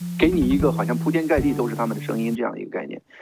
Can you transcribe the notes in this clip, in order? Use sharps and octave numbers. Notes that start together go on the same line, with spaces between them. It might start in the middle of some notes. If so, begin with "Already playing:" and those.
Already playing: F3
A#3
A3
G3
F3
E3
D3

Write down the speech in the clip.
给你一个好像铺天盖地都是他们的声音这样的一个概念，